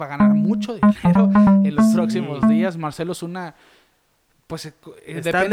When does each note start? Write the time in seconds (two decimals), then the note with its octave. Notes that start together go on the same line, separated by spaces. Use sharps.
0.20 G#3
0.83 G#3
1.05 F3
1.15 G3
1.35 G#3
1.47 G3
1.78 A3
2.43 A3